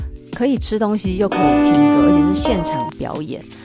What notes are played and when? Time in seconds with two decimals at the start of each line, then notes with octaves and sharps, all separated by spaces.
1.32 B3 D4 F#4
2.45 D#4